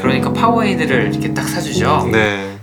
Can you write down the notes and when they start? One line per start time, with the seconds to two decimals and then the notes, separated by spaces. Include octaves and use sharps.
0.04 G#1 F#2 C#3 G#3 B3
0.47 B3
0.90 D#2 C#3 G#3
1.75 F#1 F#2 F#3